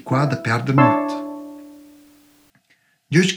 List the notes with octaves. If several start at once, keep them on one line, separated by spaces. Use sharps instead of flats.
E4
D4 E4 C#5 A5 C6 E6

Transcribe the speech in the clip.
qua da perder nut. Giust